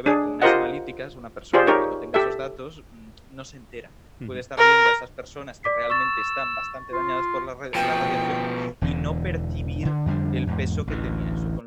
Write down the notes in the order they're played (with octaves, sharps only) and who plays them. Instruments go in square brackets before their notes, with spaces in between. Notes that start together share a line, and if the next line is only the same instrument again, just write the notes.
[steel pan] D4 G#4
F4 G4 A#4 C5 D#5 F#5
F4 G4 G#4 C5 D5
D#4 G4 A#4 C#5
G4 A4 E5
[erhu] A#4
[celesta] D5 D6 B6
[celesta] C#6 A6 [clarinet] E6
[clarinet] F4
[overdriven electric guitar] B2 F3 [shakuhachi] G5
[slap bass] E1 E2 D3
D3
F2 D3 G3 D4
E2 G#2
A1 D2 E3